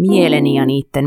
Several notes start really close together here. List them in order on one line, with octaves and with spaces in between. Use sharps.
F4 B3 D#4 C#4